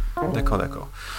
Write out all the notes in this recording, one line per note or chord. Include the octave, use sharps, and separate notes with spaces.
F4
D#3
F#3
C#3